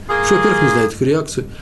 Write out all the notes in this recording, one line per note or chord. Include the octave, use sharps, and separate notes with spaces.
A#3 F4 G#4